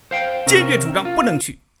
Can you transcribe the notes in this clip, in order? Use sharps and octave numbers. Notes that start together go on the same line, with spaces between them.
C5 F5 G5
C3 C#4 A#4 E5
F4